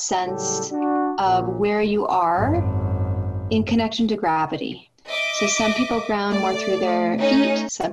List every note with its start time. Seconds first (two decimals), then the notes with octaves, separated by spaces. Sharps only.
0.24 A2 C#3 F#3 G3 G4 A4
0.72 D4 F#4
1.24 A#1 A#2
2.35 G#1 F#2
5.10 D#5 E5 D6
6.30 A3 D5
7.19 C#4 D#4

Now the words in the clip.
sense of where you are in connection to gravity. So, some people ground more through their feet, some